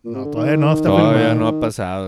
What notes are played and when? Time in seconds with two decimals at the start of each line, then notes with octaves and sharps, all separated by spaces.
0.05 A#2
0.15 C3
0.24 D3
0.35 D#3